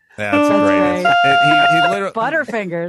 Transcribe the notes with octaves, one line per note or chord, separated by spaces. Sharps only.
D4
F5